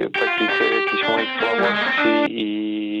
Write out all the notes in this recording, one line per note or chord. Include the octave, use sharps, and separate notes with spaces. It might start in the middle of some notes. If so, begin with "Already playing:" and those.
G4
F4
F4
G4
G4
G4
G4
D4
C4
A#3
G3
G#3
G#3
A#3
C4
D4